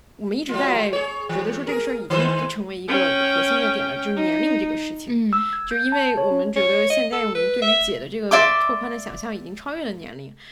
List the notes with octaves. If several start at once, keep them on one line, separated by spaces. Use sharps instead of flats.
F#3 G#3 F4
G#3
G#4 C#5
E3
G#4 A#4
D#3 G#3 C5
C#4 G5
D#4
E6
G#6
G6
A5
C#5
C#4
C#5
D#5
A4
B4
E5
D5 E5 C6 D6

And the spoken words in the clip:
我们一直在觉得说这个事儿已经不成为一个核心的点了，就是年龄这个事情。嗯就因为我们觉得现在我们对于姐的这个拓宽的想象已经超越了年龄，